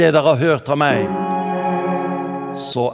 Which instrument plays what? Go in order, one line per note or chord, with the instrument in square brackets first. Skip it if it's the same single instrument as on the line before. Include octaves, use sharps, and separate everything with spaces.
[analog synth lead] C#3 [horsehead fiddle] F#3 G#5 [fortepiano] G3